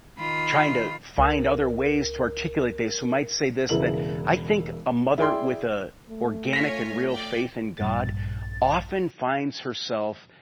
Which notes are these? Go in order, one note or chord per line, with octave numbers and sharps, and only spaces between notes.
D#3 F4 B5
C#2 A#4
E1 C#3 E4 A#4 B4 F#7
E4 G#4 D5 G5 C6
A3
F4 C#5 G#5 A#6 B6
D5 G5
A#1 G2 A6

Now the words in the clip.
Trying to find other ways to articulate this who might say this that I think a mother with a organic and real faith in God often finds herself